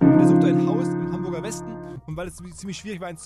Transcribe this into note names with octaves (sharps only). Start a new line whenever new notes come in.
C#3 F3 D4 D#4